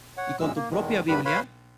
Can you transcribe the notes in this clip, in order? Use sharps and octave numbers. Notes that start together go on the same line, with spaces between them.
C#5 F#5
F#2 A#2 G#3 E6
A#3
E2 D#3 G#3
E2 G2 D#3 G3 B4 B5
B4 C#5 F5 B5 C6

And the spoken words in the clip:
y con tu propia Biblia,